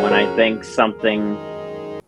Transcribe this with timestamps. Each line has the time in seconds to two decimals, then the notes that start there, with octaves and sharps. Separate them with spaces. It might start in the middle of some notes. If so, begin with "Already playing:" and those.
Already playing: C3 F#3 C#4 F#4 G#4
0.11 A#4
0.98 F#2 D#3 G#3 D#4 G#4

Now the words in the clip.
When I think something